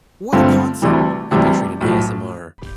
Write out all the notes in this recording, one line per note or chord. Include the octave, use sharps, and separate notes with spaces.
G2 D3 A3 C4 F4
D2 C3 E3 G3
D2 C3 E3 G3
B1 A2 F3